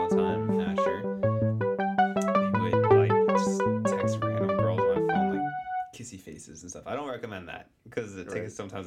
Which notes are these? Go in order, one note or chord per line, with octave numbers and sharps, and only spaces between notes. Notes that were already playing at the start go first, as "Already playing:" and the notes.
Already playing: A4
G3
A2
G3
G3
C#5
G3 B4
G3
A2 C#5
A2
G3 B4
G3 G5
G3 F#5
G3 E5
C#5
G3 D5
A2 B4
A2 B4
A4
A2 G4
G3 A4
G3 C#5
B4
G3
B4
A2
G3 C#5
B4
A2 C#5
A2 D5
G3
D5
A2 C#5
G3 B4
E3 A4
G5
G3 F#5
D3